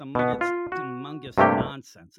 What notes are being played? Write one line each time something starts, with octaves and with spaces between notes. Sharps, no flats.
B2 B3
F4
F#4
G2 C3 A3 A#3 G4 G5